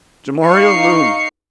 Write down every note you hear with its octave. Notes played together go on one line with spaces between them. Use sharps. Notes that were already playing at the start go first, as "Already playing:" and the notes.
D#4 F5 C#6 C7 C#7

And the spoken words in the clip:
Jamario Moon,